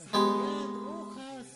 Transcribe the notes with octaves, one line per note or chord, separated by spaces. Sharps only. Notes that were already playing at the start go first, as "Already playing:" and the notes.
G#3 B3 G4 D#5